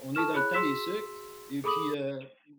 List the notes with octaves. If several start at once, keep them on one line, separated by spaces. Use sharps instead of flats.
A4 A5 C#6 F6 E7
E4 G#4 C#5 B5 F#6
F#4 G#4 C6 E6 B6 E7
G#4 A4 B5 D6 D#6 F#7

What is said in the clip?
On est dans le temps des sucres. Et puis, euh,